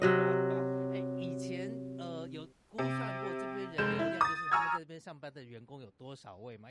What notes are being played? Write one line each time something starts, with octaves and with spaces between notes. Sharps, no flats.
C3 F#3 D#5
C3
F1 G#3 G6 E7
E4
D#6 A6
G#5 A#5 C#6 E6 F6 G#6